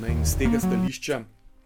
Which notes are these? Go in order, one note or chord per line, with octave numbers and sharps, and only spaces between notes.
D#2
F1
A#3
F#3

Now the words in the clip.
Ne? In z tega stališča